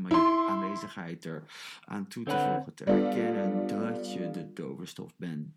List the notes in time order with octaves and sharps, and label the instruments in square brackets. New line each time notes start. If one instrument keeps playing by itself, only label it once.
[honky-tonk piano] E4 C6
[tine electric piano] D3 B4 [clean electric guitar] C4 C#5 F#5
[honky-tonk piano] G3 B3 D4 F4 A4